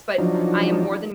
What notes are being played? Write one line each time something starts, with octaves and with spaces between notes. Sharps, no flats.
F3 F#3 D4 D#4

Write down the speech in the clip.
but I am more than